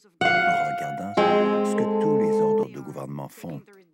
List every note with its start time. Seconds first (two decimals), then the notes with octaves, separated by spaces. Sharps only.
0.21 F5 F#5
1.17 G#3 C4
1.77 A4